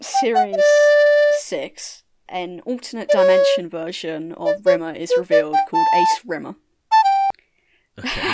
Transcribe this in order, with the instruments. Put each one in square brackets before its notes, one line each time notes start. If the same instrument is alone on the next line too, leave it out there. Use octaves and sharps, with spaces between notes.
[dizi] G5
F#5
E5
D5
D5
C#5
D5
C#5
B4
D5
G5
A5
A5
G5